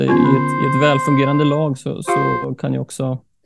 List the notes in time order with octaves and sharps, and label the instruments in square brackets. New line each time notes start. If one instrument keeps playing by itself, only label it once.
[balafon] B3 C#4 F4 [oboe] C5
[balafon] D3
[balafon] F4 G4 F5 [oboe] C5